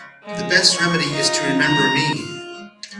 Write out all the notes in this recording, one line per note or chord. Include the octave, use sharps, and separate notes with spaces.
G#3
C#6
D#4
A#5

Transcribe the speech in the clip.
the best remedy is to remember me.